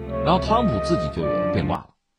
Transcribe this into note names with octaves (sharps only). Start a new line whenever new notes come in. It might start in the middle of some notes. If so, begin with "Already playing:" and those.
Already playing: C#2 C3 F3 A3
C#5
D#5
F#2 D3 F3 D5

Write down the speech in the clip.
然后特朗普自己就也变卦了，